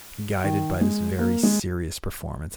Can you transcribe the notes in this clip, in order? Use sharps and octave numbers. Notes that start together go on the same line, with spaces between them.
D#3
G#3
A#3
G#3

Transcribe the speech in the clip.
guided by this very serious performance.